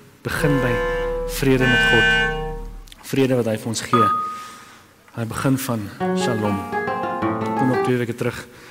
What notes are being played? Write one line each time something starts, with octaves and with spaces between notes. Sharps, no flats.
D1 E3 F3
D#3 A3
D#6
F#3
G#4
A#3
G#4
C4
F4
A2
A3
G#4
G4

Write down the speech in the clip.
Begin by vrede met God vrede wat hy vir ons gee. Hy begin van Shalom. Wat toe op twee weke terug